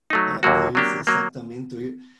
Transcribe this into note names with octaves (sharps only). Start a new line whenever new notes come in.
F#3 A3 D#4
D#2 D3 F#3 A#3 F#4
F#3 A#3 D4 G4
F#3 A#3